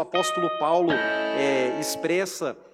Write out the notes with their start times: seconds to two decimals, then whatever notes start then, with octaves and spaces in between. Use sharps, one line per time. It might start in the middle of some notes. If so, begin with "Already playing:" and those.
0.15 D#5
0.90 A3 C#4 E4 D#5 G6